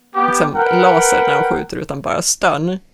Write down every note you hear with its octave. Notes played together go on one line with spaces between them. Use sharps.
B3 G4
A#4 B4 F#5 G5